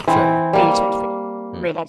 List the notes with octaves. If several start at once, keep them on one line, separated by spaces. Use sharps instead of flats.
E3 C4
G3 A#3